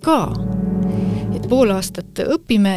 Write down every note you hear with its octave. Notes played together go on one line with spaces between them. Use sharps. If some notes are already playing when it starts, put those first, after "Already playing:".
A1 G#2 D3 F#3 G#3